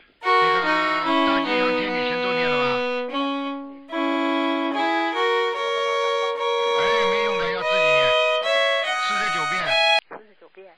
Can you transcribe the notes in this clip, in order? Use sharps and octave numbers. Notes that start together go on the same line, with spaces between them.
F#4 A#4
D#4 F#4
C#4 E4
B3 D#4
B3
C#4
C#4 E4
E4 G#4
F#4 A#4
A#4 C#5
A#4 C#5
B4 D#5
C#5 E5
D#5 F#5
E5 G#5